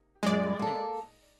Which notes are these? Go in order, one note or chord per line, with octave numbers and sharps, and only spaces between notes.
F#2 A#2 G#3 D5
A#3 A4